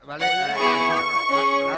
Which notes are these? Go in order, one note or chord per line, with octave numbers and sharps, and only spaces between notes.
F#5
B3 E4 G#4 C#6
C#4 G#4